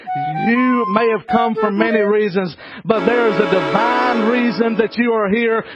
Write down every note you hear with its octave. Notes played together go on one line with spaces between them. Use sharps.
F#5
G5
C6
F#5
A4
E4
D#5
C#4 D#4 E4 F#4 A4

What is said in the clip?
You may have come for many reasons, but there is a divine reason that you are here.